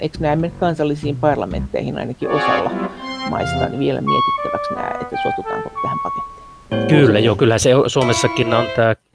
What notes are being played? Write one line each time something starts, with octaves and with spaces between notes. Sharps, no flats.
B1
F#1
D3
B2
E3
C2
C4 F4 F#4 G#4 C#5 D5
F#3 G3 B3 E4 F4
C4 C6
E2 C3 F5
C#6
D5
B3
G5
A4
C#6
A2 G3 B3 C5 C#5
E4 F4 C#6
C5 E5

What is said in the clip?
Eikö nämä mene kansallisiin parlamentteihin ainakin osalla maista niin vielä mietittäväksi nämä, että suostutaanko tähän pakettiin? Kyllä, joo, kyllä se Suomessakin on tämä